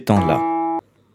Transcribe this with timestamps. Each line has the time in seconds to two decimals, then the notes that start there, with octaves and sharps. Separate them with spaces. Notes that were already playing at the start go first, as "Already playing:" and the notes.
0.16 E3